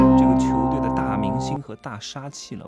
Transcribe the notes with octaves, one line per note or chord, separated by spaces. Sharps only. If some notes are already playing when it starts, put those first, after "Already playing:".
Already playing: C2 C3 G3 C4